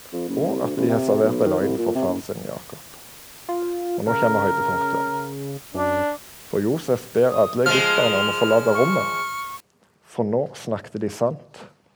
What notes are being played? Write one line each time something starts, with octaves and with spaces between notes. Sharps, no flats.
F2
F#1
C2
D2
A1
C3
B1
D#3
C2
A#2
C3
F#1
F4
C#3 A#4
F#2 D4
D#6
F3 G#3 F6 F7
C#6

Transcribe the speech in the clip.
og at de har servert en løgn for far sin Jakob. Og nå kommer høydepunktet. For Josef ber alle egypterne om å forlate rommet. For nå snakket de sant,